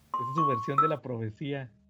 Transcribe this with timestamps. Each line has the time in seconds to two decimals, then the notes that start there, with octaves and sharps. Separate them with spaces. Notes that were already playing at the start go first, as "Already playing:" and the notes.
0.14 C6
0.38 C#6
0.78 E6